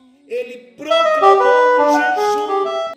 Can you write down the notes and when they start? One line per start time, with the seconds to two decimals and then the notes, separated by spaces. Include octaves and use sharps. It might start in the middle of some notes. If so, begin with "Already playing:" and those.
0.90 E5
1.05 D#5
1.22 G4
1.40 B4
1.78 D4
1.94 F#5
2.17 G#4
2.48 G4
2.65 E5